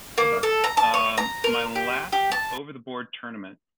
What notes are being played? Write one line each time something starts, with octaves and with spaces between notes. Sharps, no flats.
A#3
A4
A#5
A5
C#5
A#5
A#4
G4
G4
A5